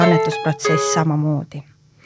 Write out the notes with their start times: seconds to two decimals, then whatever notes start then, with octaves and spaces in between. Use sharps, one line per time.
0.01 A4 E5 A#5 C6
0.32 G#5
0.65 G#4 B4 C#5